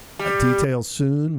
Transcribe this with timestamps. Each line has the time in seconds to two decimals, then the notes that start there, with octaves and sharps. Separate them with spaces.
0.19 G3